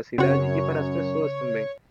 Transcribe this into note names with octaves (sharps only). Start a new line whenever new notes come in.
F#2 C#3 C4 F#4 C#5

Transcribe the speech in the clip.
a cidade e para as pessoas também,